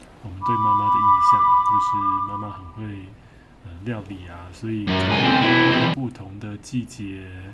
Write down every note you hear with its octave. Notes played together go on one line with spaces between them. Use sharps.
B5 D6
F#2
C#2 G#5
D3 C4
B2 E4
E3 C4